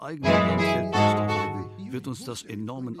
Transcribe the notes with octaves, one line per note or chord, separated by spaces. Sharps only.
F#2 E3 G#3 E4 G#4
E4 G#4
G#2 G#3 F#4 A4
F#4 A4